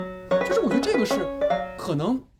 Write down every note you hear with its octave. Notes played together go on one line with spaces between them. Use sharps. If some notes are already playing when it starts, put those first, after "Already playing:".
Already playing: F#3
F#3 C#5
B4
C#5
C#4 B4
A4
B4
C#4 C#5
D5
F#3 F5